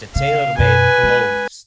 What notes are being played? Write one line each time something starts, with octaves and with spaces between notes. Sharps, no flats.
C#3 F5
F#2 B2 B4 G#5
G#3